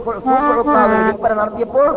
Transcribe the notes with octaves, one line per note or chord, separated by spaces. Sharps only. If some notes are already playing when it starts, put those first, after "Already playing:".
C4
D4
D4
B3
A3